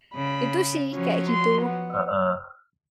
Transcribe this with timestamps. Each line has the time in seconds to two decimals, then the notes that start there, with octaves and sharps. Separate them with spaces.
0.15 C#3 B5
0.93 F3 F#3 C#4
1.30 C6
1.62 B3